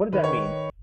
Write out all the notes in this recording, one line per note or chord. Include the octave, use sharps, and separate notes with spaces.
D#3 B4
C#5